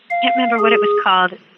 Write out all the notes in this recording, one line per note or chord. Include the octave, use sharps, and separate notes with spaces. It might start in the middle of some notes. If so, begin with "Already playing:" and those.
F5
G#4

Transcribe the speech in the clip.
can't remember what it was called.